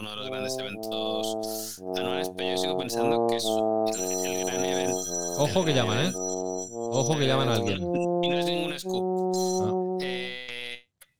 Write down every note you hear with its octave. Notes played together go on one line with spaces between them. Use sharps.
C3
A2
F#2
F#2
A#2
A2
F#2
F#2
F2
F#2
F#2
A#2
A#2
F3
F#3